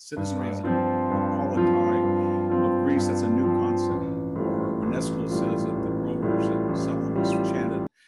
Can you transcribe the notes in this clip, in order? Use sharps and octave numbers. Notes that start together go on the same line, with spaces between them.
G2
F3 C4 F4
G2
F3 C4 F4
G2
F3 C4 F4
G2
F3 C4 F4
A1
A2 G3 F4
A1
A2 G3 F4
A1
A2 G3 F4
A1
A2 G3 F4